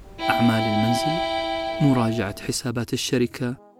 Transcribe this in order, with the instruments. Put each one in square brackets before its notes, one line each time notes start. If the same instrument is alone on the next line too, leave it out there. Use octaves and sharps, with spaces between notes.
[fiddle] E4 G5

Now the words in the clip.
أعمال المنزل مراجعة حسابات الشركة